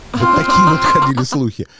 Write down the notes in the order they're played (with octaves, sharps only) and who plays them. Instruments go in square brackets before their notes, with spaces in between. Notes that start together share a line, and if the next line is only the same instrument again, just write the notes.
[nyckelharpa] C4 F4